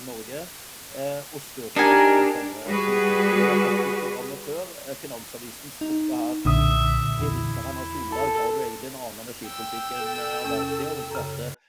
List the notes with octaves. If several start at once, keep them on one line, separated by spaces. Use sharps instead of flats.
D4 D#4 G4 A#4 G#5
G3 F#4 G#4 B4
D#4
B1 A#2 D3 E5 D#6
E2 E4
A4 A5
G5 E6
A4
E2 C3 C#4
F#2 C#3